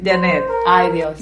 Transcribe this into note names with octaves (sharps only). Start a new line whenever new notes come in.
C5
A#4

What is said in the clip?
Janet, Ay, Dios.